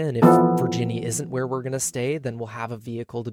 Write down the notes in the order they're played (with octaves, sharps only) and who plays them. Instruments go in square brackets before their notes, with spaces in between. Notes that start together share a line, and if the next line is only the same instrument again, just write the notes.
[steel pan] E3 F3 B3 A4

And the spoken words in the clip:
And if Virginia isn't where we're going to stay, then we'll have a vehicle to